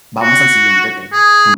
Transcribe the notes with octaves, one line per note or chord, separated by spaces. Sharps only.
F#4
G#4